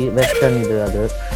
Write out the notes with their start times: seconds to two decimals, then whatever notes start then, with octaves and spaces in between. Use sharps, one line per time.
0.22 E5
0.28 D5
0.34 A#4